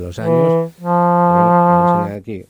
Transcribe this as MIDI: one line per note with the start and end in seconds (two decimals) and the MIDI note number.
0.18 0.63 52
0.80 2.05 53